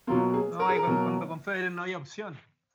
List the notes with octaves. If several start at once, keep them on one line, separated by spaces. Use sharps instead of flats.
B2 F#3 A#3 F4
G#4
A#4
G#4
A#4
B2 F#3 A#3